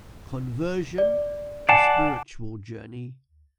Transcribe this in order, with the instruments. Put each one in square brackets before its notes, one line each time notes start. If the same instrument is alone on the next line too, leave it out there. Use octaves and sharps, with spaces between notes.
[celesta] D5
[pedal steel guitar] D5 F#5 A5 [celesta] G#5 C7